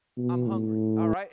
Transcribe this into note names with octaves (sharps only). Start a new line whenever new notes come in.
B2
A2